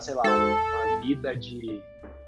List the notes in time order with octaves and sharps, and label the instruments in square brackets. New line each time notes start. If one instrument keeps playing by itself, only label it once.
[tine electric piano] G#3 D#4 F#4 C5 [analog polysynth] A4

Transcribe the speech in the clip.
sei lá, uma vida de